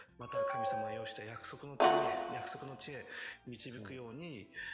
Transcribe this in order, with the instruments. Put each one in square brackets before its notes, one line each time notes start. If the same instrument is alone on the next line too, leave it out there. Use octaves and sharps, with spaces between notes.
[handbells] C#6
C#5
G5
C5
[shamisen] A3 F4 F#4